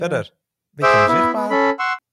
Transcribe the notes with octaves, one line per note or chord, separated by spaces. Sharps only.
G#4 C5 E5 D6 E6
B3 E4 E5
B3
C#4 A4 B5
F#5 C6 C#6 E6